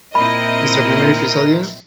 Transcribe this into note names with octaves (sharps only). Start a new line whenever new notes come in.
A#2 C4 E4 A#4 D#5 B5